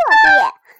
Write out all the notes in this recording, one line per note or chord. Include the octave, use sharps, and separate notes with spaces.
A5
G5